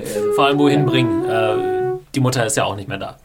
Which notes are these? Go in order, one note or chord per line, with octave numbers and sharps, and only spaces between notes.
G#4
F#4
E4
F#4
F#4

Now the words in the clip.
Also, vor allem wohin bringen. Äh, die Mutter ist ja auch nicht mehr da.